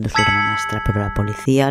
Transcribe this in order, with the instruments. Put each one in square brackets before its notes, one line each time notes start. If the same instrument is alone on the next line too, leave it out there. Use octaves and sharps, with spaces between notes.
[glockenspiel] A5 E6 G#6 B6 C#7 F#7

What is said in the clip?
de su hermanastra, pero la policía